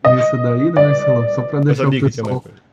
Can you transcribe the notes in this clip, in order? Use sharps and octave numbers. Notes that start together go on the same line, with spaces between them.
D#5
D5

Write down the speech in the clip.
nisso daí, né, Marcelo? Só para deixar o pessoal